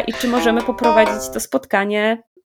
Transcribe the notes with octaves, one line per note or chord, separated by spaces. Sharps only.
C3
E3
G3
D#4
C3